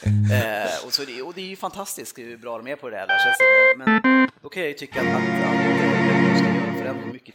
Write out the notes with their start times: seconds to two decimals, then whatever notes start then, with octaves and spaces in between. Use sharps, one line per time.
0.06 G#2
3.09 G5
3.40 C5
3.87 A3
4.04 C4
4.95 A2 C#3 F#3 C#4 F4 A#4